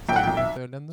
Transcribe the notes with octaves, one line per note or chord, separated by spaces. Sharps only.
B1 G5
F#5
B1 G5
E5